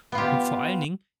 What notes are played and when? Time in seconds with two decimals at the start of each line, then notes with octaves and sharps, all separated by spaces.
0.12 B3
0.15 F4
0.18 G4